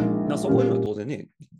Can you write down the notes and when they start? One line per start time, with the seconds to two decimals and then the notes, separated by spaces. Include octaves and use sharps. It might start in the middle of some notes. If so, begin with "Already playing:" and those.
Already playing: A#1 A#2 G#3 D#4
0.47 A#2 G3 C#4 G4